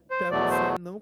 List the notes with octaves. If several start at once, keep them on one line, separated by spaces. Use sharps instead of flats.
C5
E2 B2 F#3 A3 D5
C5